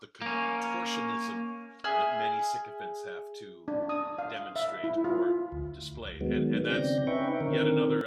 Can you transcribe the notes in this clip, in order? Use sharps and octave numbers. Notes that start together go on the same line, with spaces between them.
A#3 C#4
G#4 E5 F6
D4
D#6
F5
E5
E4
F4
D2
D#3 F#3 G#3 B3
C#3 C4 D5 G6 A#6
C#4 D#4 B4 E5 G5 C#6
D3 D#3 C4 A#4